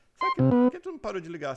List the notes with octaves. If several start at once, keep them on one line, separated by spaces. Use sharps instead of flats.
C6
C3
B3